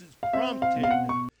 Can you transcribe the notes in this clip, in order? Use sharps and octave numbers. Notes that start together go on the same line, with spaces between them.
F5
C4 E5
F5
B2
F5
F#5
C#6